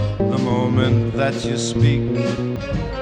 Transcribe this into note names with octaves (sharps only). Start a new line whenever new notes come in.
A2 G3
A2
A#2
A#2
A#2
A#2
B2
B2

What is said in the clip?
The moment that you speak,